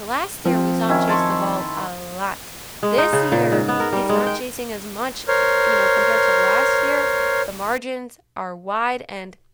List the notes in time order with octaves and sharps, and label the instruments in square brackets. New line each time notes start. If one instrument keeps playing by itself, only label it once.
[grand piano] F3 C4
[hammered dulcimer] D#3 C#4 E4
A5 C6 C#6
[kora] G#3
D#4
C#3
A#2
G#2
B3
A#4
G3
G#3
G5
[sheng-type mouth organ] A#4 C5 C#5